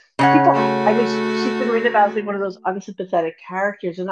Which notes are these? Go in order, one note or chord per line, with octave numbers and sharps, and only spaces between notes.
C#3 C#4 F#5
A3 F#4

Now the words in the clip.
people, I mean, she's been written about as like one of those unsympathetic characters, and